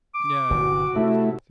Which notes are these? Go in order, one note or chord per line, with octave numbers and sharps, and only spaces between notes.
D6
G1 C3 E3 F#4
C3 A3 E4